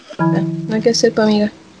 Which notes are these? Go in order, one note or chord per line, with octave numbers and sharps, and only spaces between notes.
D#3 F3 E4 G#5 B5 G#6